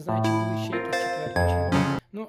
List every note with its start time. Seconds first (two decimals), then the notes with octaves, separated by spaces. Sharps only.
0.09 A2
0.24 E4
0.73 C4 F4 A#4
0.93 C5 F5 A6
1.36 F2 G#6
1.72 C#3 F3 F#3 C#4 C#5 F#5